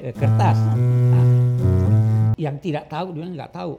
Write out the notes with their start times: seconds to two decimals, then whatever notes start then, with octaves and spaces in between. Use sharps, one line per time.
0.17 A2
0.74 B2
1.59 F#2
1.88 A2